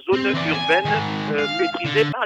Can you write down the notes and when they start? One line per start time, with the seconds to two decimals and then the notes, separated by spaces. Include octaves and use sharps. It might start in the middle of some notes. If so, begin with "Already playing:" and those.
0.13 C4
0.34 E3 D5
0.54 G#5
0.85 D#3 G#3
1.39 F5
1.85 D3